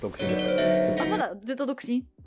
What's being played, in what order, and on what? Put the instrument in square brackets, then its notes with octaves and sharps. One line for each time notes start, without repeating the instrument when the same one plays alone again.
[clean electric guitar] D3 F#3 B3 D#4 [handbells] C#5
[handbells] D5
C#5
C5
[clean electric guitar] D3 F#3 B3 D#4 [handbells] E5
[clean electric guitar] D3 F#3 B3 D#4